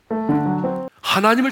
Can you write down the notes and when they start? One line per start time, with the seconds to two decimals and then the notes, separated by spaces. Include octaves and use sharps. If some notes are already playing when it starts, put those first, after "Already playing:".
0.11 A3
0.29 D3
0.46 F#3
0.64 C4